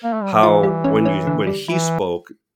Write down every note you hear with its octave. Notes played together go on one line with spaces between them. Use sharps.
A#3
A3
G3
F3
E3 F4
G3
C#4
C#4
D3
G3
E3 E4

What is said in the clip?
How when you when he spoke,